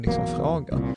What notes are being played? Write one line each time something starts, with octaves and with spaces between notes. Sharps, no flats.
B1 E2 F#3 A#3
C2 A#2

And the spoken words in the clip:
liksom frågor.